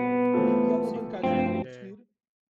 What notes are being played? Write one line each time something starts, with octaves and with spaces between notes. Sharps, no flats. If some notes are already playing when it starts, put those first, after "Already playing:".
Already playing: B2 G3 B3 C4
E3 A3 C4 F4 A4
G2 F3 A3 C4